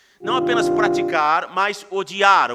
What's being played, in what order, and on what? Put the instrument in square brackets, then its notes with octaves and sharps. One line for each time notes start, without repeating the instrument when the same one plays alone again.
[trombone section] G2 C3 D#3 D4 F4 G4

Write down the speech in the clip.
não apenas praticar, mas odiar.